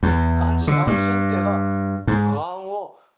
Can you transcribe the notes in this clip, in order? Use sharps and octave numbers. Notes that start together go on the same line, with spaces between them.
E2
D3
G2
G#2